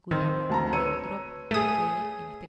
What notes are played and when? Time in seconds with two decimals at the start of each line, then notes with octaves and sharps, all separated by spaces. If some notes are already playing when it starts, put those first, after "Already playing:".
0.11 D#3 C4
0.49 D2 A5 A#5
0.73 B4 C#5 E6 D#7
1.51 A3 G#4 C#5 D#6